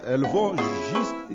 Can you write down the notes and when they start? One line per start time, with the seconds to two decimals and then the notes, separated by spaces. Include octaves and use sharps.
0.24 E1 F5 F#5
0.58 C#3 B3 E4 F4 C#6 D#6 C7
0.95 C4 B4 G#5 C#6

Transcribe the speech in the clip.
elles vont juste,